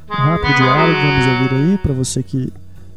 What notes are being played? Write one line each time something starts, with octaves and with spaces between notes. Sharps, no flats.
G#3
B3
G#3
F#3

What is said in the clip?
Um rápido diálogo, vamos ouvir aí para você que